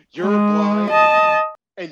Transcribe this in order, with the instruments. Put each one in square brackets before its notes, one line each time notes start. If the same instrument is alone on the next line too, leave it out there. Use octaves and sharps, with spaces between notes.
[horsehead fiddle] G#3
D#5 A5